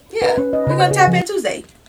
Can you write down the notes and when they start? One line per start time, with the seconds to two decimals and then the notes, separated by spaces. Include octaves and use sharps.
0.22 B4
0.38 C#4
0.53 D#5
0.67 C#3
0.91 G#4
1.08 F3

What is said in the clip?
Yeah. We're gonna tap in Tuesday.